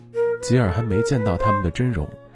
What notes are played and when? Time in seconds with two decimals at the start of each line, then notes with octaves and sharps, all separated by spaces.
0.14 A#4
0.40 B4
0.64 A4
0.90 A#4
1.14 B4
1.38 C5